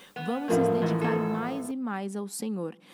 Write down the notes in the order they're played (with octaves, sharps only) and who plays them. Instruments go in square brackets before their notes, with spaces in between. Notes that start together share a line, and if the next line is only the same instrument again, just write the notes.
[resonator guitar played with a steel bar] B3
[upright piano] A1 F3 A3 [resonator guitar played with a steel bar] F2 G#2 [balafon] A#4 F5
[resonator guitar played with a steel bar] G#2 [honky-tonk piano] E3
[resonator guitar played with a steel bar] G#2 A4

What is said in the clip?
Vamos nos dedicar mais e mais ao Senhor.